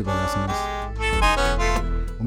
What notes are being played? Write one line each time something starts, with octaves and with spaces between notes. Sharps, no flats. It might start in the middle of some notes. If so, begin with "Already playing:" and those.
C#4 D4
G#3 G4
A3 A4
D#4 G#5 C6
B3 C#4
A3 F4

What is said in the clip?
überlassen ist. Und